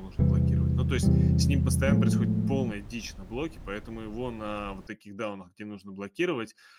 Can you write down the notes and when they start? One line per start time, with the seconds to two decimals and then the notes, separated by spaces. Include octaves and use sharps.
0.19 E2 C3 E3 G3
1.03 E2 C3 E3 G3
1.87 A2 F3 G#3